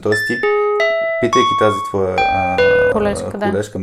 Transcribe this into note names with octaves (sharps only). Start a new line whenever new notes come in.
A6
G#4
E5
C#6
G5
B4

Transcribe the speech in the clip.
Тоест ти питайки тази твоя а, колежка, колежка да.